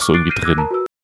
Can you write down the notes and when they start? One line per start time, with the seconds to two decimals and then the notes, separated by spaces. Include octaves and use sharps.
0.01 C#6 D6 F6
0.14 D6 F#6 A6 C7 D7
0.29 F6 G6 A#6 C7 D#7
0.43 D6 E6 F#6 G#6 A#6
0.57 A#4 A5 A#5
0.71 F#4 B4 E6